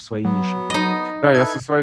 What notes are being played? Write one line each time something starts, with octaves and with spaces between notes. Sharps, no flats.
F#3 B3
D#4 D#5
E4 A4 B4 G#6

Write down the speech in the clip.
своей нише. Да, я со своей